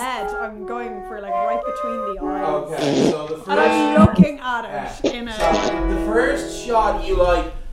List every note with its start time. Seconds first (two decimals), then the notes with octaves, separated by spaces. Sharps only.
0.16 G#4 G5 F6
0.56 F#4
1.27 D5 F5 C6
1.62 C5 D5 D#6
2.20 D4 F#4 G#4
3.55 A3 B4 G5
5.40 E3 G#3 E4 F#4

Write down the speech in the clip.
head. I'm going for like right between the eyes. Okay, so the first. And I'm looking at Yeah. it in a So like. the, the first shot, you like